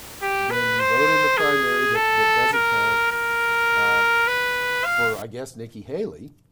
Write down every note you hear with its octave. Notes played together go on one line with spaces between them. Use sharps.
G4
B4
C5
G#4
A4
A#4
A#4
B4
F5